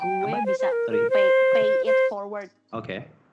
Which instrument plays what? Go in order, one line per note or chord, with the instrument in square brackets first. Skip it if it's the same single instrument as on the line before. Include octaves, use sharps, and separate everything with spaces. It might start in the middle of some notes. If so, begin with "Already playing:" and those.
Already playing: [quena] G5
G#5
C5
C5
A#4
A#4
C5
C5